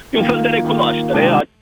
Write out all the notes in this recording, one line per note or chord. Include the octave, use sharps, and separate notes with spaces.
D#3 A#3 F4
D#3 A#3 F4
C3 D#3 G#3 D4 F4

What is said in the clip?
E un fel de recunoaștere a,